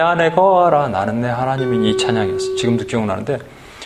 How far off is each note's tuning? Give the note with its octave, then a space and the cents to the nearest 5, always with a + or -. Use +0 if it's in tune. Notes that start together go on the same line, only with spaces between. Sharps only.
A5 -35
D5 +20
F#4 +40